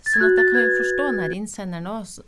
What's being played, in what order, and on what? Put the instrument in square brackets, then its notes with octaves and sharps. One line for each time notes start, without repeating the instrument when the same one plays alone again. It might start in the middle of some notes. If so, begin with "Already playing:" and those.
[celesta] A6
G#6
F#4 F#6
A6
B4 G#6